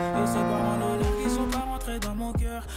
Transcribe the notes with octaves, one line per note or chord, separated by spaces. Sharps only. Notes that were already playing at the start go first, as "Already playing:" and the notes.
Already playing: F3
A#2
F3
A#2
G#3
G#3
B3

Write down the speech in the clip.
Et ces paroles en l'air qui sont pas rentrées dans mon cœur.